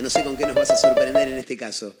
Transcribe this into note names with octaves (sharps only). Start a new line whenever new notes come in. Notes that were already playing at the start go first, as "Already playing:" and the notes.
F5
E5
D5
E5
E5
D5
E5